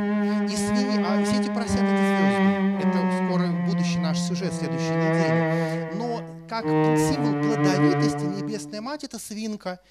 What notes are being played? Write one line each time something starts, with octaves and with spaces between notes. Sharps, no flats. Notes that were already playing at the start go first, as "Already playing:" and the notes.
Already playing: G#3
G#3
G3
F#3
F3
E3
D#3
D3